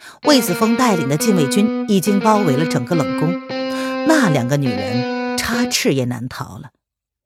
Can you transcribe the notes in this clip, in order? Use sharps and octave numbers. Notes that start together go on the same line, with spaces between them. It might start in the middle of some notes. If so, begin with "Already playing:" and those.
B3
A#3
A#3
A#3
B3
B3
A#3
B3
C4
C4
B3
C4
B3
B3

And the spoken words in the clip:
魏子峰带领的禁卫军已经包围了整个冷宫，那两个女人插翅也难逃了。